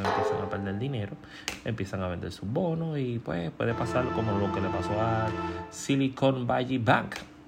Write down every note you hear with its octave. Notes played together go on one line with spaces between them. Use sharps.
G#3 A3 C4
F2 E4 A4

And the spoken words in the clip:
empiezan a perder dinero, empiezan a vender sus bonos y pues puede pasar como lo que le pasó a Silicon Valley Bank,